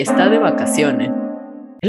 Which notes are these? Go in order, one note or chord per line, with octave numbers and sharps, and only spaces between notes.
A3 B3 C4 D4 C#5 D#5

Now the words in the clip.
está de vacaciones. Y